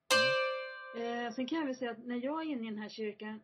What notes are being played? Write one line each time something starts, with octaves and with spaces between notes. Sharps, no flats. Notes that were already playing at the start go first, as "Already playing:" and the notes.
C5 D5